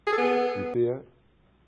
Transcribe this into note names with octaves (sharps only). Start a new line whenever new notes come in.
G#4
A4
B3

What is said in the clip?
You see it?